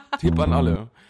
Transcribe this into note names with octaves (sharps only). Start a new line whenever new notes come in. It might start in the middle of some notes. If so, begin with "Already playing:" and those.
E2
E2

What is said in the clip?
Tipp an alle,